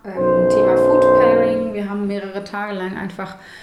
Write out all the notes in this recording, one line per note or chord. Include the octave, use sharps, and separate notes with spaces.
B1 F#2 C5